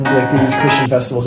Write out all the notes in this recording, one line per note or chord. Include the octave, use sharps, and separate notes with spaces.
C#3 D#4 F#4
C#3
G#4
A#4
C#3 E4 G#4